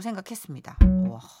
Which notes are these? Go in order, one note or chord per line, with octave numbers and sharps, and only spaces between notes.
F#3